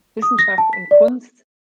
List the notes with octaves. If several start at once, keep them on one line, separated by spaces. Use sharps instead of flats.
D#6
A#6
A5
B6
D5